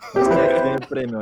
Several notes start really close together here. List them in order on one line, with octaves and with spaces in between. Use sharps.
G4 C4 E4 B4 C5